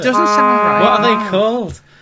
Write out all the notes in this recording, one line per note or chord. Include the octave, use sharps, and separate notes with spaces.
G#3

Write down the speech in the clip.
it doesn't sound right. What are they no. called?